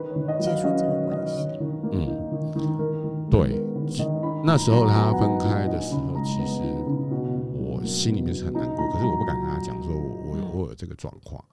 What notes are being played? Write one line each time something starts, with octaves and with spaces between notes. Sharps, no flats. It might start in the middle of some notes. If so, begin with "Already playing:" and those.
Already playing: D#3 B4
C#5
D#3
D#5
F#3
F5
C#4 D#5
D#3 C#5
D#3 D#5
D#3 C#5
D#3
A#3
D#4
D#3
D#3
D#3 A#4
D#3
G#3
B3 A#4
D#3 B4
D#3 D#5
D#4 B5
A#2 A#5
F#3 A#5
B3 G#5
F#5
D#4
A#2
D#4 D#5
C#3 B5
G#3 A#5
B3
D#4
C#3
B2
B2
F#3
A#3
B2
B2
D#4 A#5
A#2 A#5
F#3 A#5